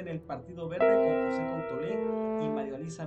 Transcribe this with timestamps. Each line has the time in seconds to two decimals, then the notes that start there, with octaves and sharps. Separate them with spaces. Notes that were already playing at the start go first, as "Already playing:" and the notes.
0.80 C4 A#4 E5
1.90 A3